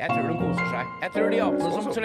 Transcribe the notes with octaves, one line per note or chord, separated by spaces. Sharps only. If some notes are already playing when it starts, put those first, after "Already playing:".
A#2 C4 F5 C#6 E7
F1 A#4
C6 F6 C7
G3 D4 G4 A#4 C5 D#5
C#4 D4 F#4
G#5